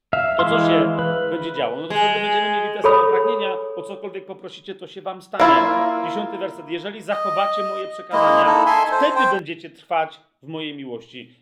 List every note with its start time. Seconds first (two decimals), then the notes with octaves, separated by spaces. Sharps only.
0.13 E5 F5
0.39 E3 G#3 E5 F5 C6
0.99 B4
1.90 G#3
2.84 G#4 A4 C#5 B5 D#6
5.40 A#3 E4 F4
7.11 D#5
8.13 G#3 A#3 E4 D#5
8.46 D#4 E4 A4
8.66 A4 E5 G#5 C6
8.91 C5
9.16 C5 G5